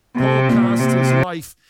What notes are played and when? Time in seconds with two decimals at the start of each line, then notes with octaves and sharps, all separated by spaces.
0.17 C3
0.48 A#2
0.79 C3